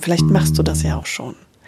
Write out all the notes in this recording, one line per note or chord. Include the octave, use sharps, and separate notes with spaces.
D#2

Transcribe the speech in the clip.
Vielleicht machst du das ja auch schon